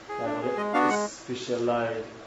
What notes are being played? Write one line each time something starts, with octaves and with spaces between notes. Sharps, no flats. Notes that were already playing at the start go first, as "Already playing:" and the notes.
G#4
D4
G#4
G#3 D#5
B3 D4 F#4 F5
G#3 F#5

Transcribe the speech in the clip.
در واقع اسپیشالایز